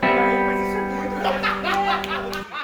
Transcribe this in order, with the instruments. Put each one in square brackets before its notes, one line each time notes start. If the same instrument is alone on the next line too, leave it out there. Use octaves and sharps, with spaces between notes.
[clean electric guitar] G3 B3 C4 E5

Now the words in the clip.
pegar ele, mas isso é muito